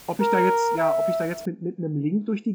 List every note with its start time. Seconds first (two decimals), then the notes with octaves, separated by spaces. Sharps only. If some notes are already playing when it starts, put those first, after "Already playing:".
0.21 A#4
0.78 E5